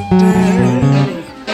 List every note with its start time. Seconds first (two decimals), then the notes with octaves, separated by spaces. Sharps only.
0.11 F#3
0.35 F#3
0.59 B2
0.82 C#3